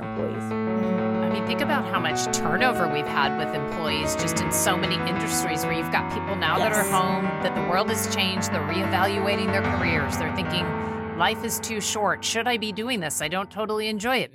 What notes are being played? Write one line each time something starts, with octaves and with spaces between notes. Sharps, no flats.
A2
A2
A2
A3
F#3
F#3
A2
F#3
A3
F#3
A2
A2
B2
F#4
A3
F#4
D#4
F#4
A3
A3
F#4
D#4
A3
A3
F#2
D#4
E3
F#2
D#4
E3
E3
B3
E3
B3
B3
E3
B3
F#2
F#2
F#2
D#3
F#2
G3
D#3
G3
D#3
B3
G3
A3
G2
A3
A3
G2
G2
E4
G2
G2
A3
A3
G2
E2
C3
E2
E2
E2
D#3
A3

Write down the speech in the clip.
employees. Mm-hmm. I mean, think about how much turnover we've had with employees just in so many industries where you've got people now yes. that are home, that the world has changed. They're reevaluating their careers. They're thinking, life is too short. Should I be doing this? I don't totally enjoy it.